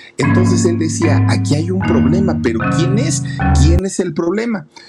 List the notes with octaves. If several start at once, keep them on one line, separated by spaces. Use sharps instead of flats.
G#2 F3 A#3 C#4
G#2 F#3 C4
F2 D#3 A#3 D#4
C3 D#3 F#3 C#4
D#2 C#3 F#3 C#4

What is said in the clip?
Entonces él decía, aquí hay un problema, pero ¿quién es? ¿Quién es el problema?